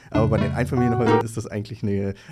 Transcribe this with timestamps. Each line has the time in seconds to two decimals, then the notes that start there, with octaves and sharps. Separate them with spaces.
0.15 F2 C#3 D4
0.38 G3 A3
0.77 F#4
1.06 A#3 D#4 G4 A4 A#4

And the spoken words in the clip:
Aber bei den Einfamilienhäusern ist das eigentlich eine.